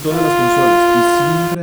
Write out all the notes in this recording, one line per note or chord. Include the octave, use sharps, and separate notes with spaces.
F4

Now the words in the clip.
todas las consolas. Y siempre